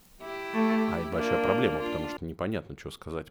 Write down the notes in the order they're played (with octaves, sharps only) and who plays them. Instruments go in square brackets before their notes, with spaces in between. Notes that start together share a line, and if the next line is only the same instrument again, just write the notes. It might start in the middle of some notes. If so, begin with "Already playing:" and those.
[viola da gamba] E4 G4
[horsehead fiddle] A3
[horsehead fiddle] A#3 [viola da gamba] D4 F4
[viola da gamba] D4 F4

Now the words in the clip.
А это большая проблема, потому что непонятно, что сказать.